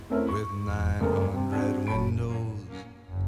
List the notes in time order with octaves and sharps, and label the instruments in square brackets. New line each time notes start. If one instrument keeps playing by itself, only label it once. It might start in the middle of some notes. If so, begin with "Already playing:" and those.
[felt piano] A3 C4 C#4 E4 A#4 E5
C#6
F#1 C#3 G#3 A#3 A4 A#4
C3
C4 D4 F#4 G#4
F#3 C#5 A5 B5 D7